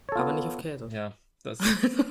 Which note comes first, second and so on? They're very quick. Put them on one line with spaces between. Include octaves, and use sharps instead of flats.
C#5 A4 F4 B3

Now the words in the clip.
Aber nicht auf Käse. Ja, das,